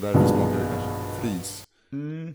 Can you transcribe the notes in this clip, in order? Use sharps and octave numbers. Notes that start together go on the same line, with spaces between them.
A#1 G2 B2 D#3 G#3